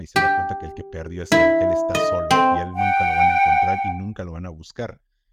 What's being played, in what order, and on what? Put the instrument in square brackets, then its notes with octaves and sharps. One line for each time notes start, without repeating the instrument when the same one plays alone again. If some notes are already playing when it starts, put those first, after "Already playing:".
[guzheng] G4
E4
D#5
C4
[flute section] F#5 G5